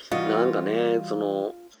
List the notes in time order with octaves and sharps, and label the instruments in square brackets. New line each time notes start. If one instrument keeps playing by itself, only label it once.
[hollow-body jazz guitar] E3 G3 [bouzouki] F4 [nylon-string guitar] F#4 D#5